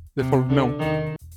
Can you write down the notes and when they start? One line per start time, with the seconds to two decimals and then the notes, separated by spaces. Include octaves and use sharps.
0.19 C3
0.49 D3
0.79 D#3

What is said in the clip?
Ele falou, não.